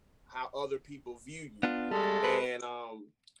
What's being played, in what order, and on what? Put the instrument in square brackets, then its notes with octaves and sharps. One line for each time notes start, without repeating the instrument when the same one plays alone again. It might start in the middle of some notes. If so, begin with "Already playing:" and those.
[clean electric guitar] B3 D4 F4
[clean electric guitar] G3 [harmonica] G#3 A4
[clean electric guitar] B4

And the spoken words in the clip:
how other people view you. And um